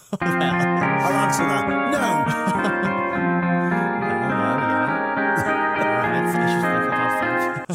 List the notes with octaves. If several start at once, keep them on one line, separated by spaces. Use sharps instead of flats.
F3 C4 F4
F3 C4 F4
C#3 G#3 C#4 G4 A#4
C#3 G#3 C#4 G4 A#4
G3 C#4 G#4 C#5 F5
G3 C#4 G#4 C#5 F5
A#3 D#4 A#4
A#3 D#4 A#4
G3 C#4 F4 C5
G3 C#4 F4 C5
F3 C4 F4
F3 C4 F4
G3 A#3 F4 G#4
G3 A#3 F4 G#4
C4 D#4 A#4
C4 D#4 A#4
G#3 C#4 G4 A#4
G#3 C#4 G4 A#4
G#3 D#4 G4 A#4 D#5
G#3 D#4 G4 A#4 D#5
F3 A#3 F4 G#4
F3 A#3 F4 G#4
C4 D#4 G#4 C5 D#5
C4 D#4 G#4 C5 D#5
C4 F4 C5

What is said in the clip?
well, I'll answer that. No. well, no, yeah. All right. I should think about that.